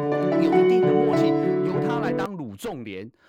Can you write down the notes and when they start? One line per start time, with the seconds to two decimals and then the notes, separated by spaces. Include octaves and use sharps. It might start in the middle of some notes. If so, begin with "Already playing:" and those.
Already playing: D3
0.12 D4 D5
0.22 F#3
0.32 E4 E5
0.52 F#3 F#4 F#5
0.83 D3
1.12 D3 E4 E5
1.43 F#3
1.74 D3
2.04 B3